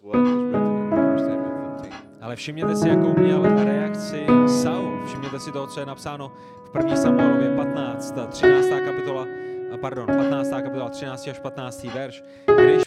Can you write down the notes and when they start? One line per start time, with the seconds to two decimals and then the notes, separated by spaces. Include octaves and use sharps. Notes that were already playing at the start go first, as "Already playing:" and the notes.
0.14 B3
0.54 G#3
0.91 E4
0.96 C#4
2.62 G#3
2.82 E3
2.90 F#3
3.17 F#3
3.44 G#3
4.28 B3
6.77 E4
6.91 C#4
7.04 B3
7.19 C#4
8.43 F#4
10.08 C#4
12.48 G#4
12.58 F#4